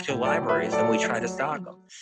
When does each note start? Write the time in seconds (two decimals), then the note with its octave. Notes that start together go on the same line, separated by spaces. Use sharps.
0.10 A2
0.25 F#3 A4 D5
0.42 A2
0.49 B4 E5
0.57 F#3
0.72 F#3 A4 D5
0.88 A3
1.04 F#3
1.20 F#3